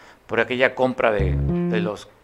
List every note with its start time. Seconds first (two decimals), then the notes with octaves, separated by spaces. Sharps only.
1.19 C#2
1.49 F3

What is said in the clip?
por aquella compra de, los